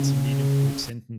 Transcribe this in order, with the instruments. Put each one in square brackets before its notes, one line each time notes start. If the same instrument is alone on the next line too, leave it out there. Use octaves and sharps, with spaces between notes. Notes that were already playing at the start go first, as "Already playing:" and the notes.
Already playing: [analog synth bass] C#3